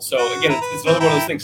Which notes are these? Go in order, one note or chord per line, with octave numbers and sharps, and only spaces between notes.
F#4
E4 A#5
B4
E3 C4
E4 G5 A#5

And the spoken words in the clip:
So again, it's, it's another one of those things.